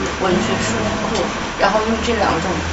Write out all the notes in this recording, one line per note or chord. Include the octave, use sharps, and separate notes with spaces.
A2 E3 A3 A#3